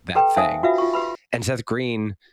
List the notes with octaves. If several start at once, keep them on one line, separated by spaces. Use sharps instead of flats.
G4 A4 B4 G5 A#5
D#4 C5 E5 F5 G#5 D#6
F4 F#4 B4 E5 F5
F4 C#6
G4 B4 B5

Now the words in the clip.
that thing. And Seth Green